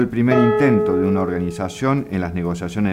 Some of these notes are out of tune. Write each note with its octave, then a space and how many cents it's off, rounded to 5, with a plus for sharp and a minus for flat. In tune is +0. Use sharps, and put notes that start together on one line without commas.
G#4 +40 E5 -10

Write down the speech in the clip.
el primer intento de una organización en las negociaciones